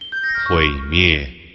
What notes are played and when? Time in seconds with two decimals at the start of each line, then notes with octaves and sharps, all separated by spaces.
0.01 G7
0.12 G6
0.23 A#6
0.35 F6
0.46 C#6